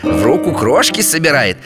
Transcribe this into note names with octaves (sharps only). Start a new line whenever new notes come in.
D#4 C5 D5